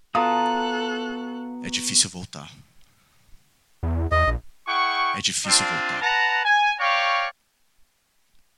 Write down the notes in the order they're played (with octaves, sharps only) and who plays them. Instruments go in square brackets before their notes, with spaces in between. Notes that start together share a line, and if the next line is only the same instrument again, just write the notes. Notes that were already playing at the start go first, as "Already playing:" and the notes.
[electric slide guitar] B3 F#4 [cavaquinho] F4 [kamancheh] A4 F#6 [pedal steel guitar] A5 A#5 D#6
[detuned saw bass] E2
[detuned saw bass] E2 [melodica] D#5
[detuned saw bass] A#1
[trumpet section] E4 G#4 F#5 G5 C#6
C4 D4 F4
B4 F#5 A5 A#5
G#5
C#5 D5 F5 G5 A#5 C#6